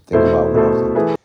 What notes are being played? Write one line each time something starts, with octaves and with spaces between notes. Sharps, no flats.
B2 A3 E4 A4 C5
B2 A3 E4 A4 C5
E3 A3 E4 G#4 B4